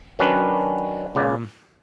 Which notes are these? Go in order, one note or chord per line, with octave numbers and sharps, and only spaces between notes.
D#3 F#3 C#4 D4 B4
C#2 C#3 D5